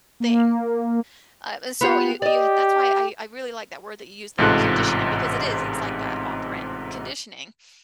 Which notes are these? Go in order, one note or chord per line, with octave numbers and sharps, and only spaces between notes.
A#3
B3 F4 G4
G4 D5 D#5
A1 G#2 C3 F4 A4 F#6